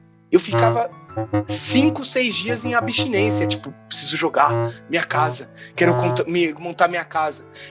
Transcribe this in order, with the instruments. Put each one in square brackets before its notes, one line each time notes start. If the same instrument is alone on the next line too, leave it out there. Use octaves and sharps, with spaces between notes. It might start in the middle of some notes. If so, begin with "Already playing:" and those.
[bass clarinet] A#2
A2
G#2
G#2
G#2
A2
G#2
A2
G#2
G#2
A#2
B2
B2